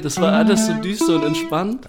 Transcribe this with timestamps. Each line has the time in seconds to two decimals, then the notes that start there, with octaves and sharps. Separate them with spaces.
0.17 F#3
0.26 G3
0.35 A3
0.57 A3
1.01 E4
1.22 E4